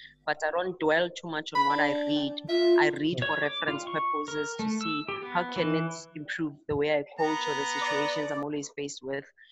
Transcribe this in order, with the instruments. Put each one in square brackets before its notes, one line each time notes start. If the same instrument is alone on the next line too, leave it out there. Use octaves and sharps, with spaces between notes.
[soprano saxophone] B5
D4
[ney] F4 [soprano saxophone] E5
[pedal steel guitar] C#5
D6
F4
C#6
A#4
A3
E6
G4
B3
E3
[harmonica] B3 A#5
[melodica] D5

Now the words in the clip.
but i don't dwell too much on what i read i read for reference purposes to see how can it improve the way i coach or the situations i'm always faced with